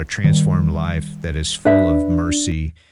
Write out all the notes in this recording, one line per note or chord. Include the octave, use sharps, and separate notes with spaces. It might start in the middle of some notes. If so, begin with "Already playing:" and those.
D#3 G3
D4 B4 E5